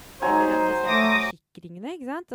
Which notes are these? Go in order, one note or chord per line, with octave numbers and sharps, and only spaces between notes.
F#3 D#4 C5 G#5 A#5
A3 D6 D#6 A#6